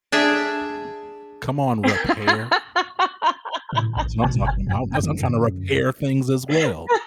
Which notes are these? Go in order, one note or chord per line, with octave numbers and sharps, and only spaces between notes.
D4 G#4 E5
A2
A1
B2
G1
F#2
D3
F#2